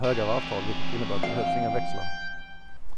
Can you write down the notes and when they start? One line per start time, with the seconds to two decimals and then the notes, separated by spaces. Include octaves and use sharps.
0.04 F2 E3 G4 C#5
1.23 F5 G5